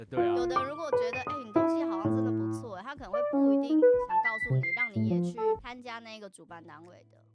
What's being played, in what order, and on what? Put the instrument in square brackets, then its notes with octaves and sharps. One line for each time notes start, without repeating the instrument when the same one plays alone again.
[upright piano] F4
D6
B4
D#7
D#6
E4
A2
[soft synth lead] D5
C#4
D#4
B4
A5
B6
C3
C7
A2
F3
A4